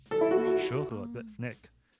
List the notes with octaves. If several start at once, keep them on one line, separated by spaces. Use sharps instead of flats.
A4
E4
F#4